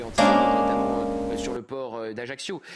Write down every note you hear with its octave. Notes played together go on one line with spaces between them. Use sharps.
G#3 A#3 C#4 D4